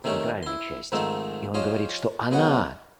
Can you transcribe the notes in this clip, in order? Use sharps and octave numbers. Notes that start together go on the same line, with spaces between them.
C3 D#3 A3 C#4 G4
E4 C6
G#2 D#3 F3 A3 C4 D#4
F3 C#4 G4 C5 D#5
B1 C#3 B3 F#4 D#5 F#5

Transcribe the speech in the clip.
центральной части. И он говорит, что она,